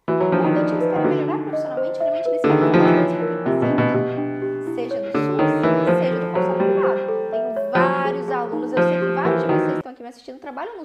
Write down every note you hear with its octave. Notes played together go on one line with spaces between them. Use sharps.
E3 F#4
F#3
F3 D4
D#3
D5
B4
D#3
D3 F#4
D#4
D#5
C5
E5
B4
D3
D#3 G#4
E3
F3 F4
D#3
E3
C#5
A#4
C3 F4
B2
D4
B2
B2 G4
D4
G4
E4
C#5
D3 A4
D#3 C#5
E3 A#4
F3 C5
A4
F#3 C5
G3 G4
C5
A4
E5
C#5
F3
F#3 C5
G#4
G#4
D#4
F3 C5
G4
E3 A#4
D#3 F#4